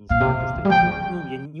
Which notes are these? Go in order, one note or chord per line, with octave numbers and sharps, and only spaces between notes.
A#2 F5
C3
C#3
E3
G3
F3 G5
F3
C#3